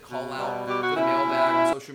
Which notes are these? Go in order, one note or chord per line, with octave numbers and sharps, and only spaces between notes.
B2
B2 G3
B2 G4
F#4
B2 C#4 E4
B2
B2